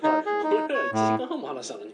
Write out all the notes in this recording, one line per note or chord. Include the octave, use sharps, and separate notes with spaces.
D#4
G#4
D#4
C#5
A2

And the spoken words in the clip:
はい。俺ら1時間半も話したのに。